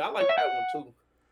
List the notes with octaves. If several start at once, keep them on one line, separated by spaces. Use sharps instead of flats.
C#5
E5
F#5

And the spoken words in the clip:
I like that one too.